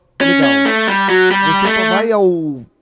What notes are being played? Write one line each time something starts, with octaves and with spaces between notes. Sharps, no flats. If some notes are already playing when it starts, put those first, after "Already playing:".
C#4
C#4
A3
G3
F#3
G3
A3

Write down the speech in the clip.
legal. Você só vai ao